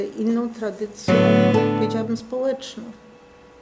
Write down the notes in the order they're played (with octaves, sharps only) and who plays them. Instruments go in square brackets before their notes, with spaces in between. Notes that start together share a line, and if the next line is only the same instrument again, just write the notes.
[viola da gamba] A2 D3 B3 [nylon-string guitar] F#3
[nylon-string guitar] D4 A4